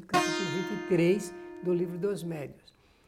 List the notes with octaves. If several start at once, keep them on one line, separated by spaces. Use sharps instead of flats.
D#4 F4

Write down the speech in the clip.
capítulo 23 do livro dos Médios.